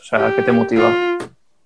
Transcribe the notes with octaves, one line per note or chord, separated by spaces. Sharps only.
G4
F4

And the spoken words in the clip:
O sea, ¿qué te motiva?